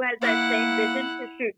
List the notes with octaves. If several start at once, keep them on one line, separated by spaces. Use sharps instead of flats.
A#3 E4 F#5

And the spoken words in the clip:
has that same vision to shoot